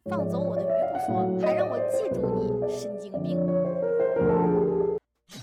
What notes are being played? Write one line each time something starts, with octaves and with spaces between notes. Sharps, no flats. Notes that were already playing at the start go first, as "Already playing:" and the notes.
G#2 F3 G#3 C#5
D5
C#5
C#5
D5
E5
F5
F#5
A2 F#3
D#5
D5
C5
C5
C2 B2 F#3 B4
A4
G#4
G#4
D5
F2 D3 F3 D5
C#5
C#5
C5
A#4
C5
D2 D3 F3 A#4
A4
G#4
G4
G#4
A4